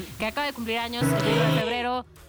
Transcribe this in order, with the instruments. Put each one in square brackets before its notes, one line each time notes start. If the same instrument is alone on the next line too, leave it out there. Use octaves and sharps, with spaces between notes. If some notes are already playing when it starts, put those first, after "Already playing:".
[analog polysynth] C3 D#3 C#4 B4 E5